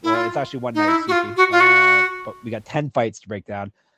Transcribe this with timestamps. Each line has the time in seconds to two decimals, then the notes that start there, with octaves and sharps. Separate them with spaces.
0.04 E4
0.14 F4
0.75 D#4
0.88 E4
1.08 F#4
1.12 F4
1.37 F#4
1.51 F4
1.61 F#4